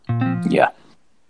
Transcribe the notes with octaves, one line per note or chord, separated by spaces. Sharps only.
A#2
F3 C4